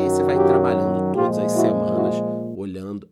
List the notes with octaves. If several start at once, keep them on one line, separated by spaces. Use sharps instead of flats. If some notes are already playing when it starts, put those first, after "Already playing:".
Already playing: F#2 D#3 F#3
F4 G4
A#2 F3 G#3 F4 G4
E4 F#4
E4 F#4